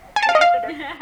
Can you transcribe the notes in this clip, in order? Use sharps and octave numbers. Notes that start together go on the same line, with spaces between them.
G#5
A5
F5
D#5
F5